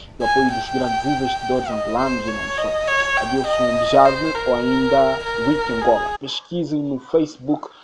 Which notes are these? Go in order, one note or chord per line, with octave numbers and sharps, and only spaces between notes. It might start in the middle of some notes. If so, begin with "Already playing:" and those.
G#5
G5
D#5
C5
C#5
D#5
C#5
G5
D#5
C5
A#4
A#4
G#4